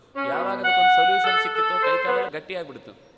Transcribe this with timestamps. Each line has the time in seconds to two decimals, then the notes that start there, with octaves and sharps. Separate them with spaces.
0.15 C#4
0.32 B2
0.63 F#5
1.24 A4
1.55 A4
1.83 C5
2.07 B3